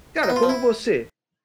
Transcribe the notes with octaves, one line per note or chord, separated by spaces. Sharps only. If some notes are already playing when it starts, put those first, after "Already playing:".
D#4
B3
F4
F3
E4